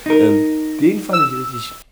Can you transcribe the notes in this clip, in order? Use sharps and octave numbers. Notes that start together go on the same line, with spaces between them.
D#4 A#4
E6